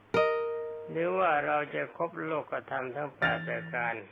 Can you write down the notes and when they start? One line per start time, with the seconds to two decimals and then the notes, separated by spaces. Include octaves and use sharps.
0.14 A#4 D#5
3.22 E3 F6 A6 A#6 F7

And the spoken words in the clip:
หรือว่าเราจะครบโลกธรรมทั้งแปดประการ